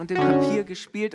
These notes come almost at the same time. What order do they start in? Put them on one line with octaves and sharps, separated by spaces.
F#4 D3 C#4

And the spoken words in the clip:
und dem Papier gespielt